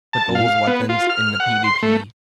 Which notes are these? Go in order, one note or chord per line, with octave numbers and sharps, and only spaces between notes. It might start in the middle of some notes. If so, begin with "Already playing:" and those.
A5
F5
B3
F4
F6
F#5
C6
A3